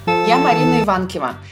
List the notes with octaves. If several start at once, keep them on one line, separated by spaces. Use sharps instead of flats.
F3 A4
E3
D#3
E3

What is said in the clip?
Я Марина Иванкива.